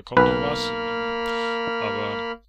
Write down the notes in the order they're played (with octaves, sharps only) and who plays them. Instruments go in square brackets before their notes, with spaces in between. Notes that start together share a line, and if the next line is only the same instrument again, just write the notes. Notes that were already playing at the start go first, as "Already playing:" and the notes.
[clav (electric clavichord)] B1 B4 [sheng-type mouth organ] A#3 B5 F6